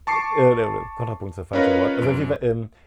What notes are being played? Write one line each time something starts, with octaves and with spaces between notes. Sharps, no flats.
A5 C#6 D6 C7
C#4 F4 A#4 B4 C#5 D#5
F#2 D7